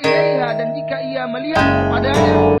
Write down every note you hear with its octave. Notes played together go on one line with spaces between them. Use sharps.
D#3 G#4 D5
E5
F#1 C#3 G#3 G5
F#2 D3 E4 F5 G#5 B5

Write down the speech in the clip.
ilaiha dan jika ia melihat kepadanya,